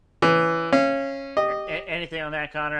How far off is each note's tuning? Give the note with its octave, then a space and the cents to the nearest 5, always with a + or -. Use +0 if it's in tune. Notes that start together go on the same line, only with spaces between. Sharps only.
E3 +10 C#4 +5
C#4 -15 F5 -35
G4 +0 D#5 -15